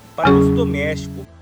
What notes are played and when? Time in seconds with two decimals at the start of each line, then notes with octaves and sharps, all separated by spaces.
0.24 E2 C#3 F#3 C#4 G#4